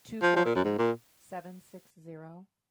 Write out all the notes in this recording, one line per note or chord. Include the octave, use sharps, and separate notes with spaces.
F3
F3
A#2
F#2
G#2
A#2